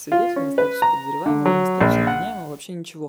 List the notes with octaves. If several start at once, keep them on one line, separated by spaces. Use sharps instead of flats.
F4
C#4
B4
A#5
D3
F#3
A#1
F#5